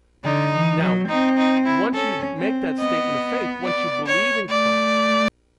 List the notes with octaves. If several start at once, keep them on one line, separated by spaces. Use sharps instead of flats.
D3 D#4
E3
F#3
C4 D#4
D#4
E4
C#4 A4
C4
B3 D#5
D5
C#5
A3 D5